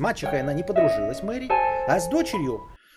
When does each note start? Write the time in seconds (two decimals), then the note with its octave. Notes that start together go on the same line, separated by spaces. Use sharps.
0.23 C#5 G5
0.76 C#4 D#5 E5
1.50 A4 C5 G#5 A5
2.33 B5